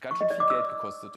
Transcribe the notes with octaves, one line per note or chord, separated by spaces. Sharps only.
C#6
D#5
D5
D6
E6